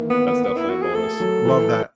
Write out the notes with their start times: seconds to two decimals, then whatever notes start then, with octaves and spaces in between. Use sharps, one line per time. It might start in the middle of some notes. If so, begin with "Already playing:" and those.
Already playing: D#3 E3 A#3
0.10 B3
0.27 B3
0.44 B3
0.57 E4
0.70 F#4
0.82 G#4
0.94 A3 A4
1.20 F#3
1.45 E3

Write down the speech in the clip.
that's definitely a bonus. Love that.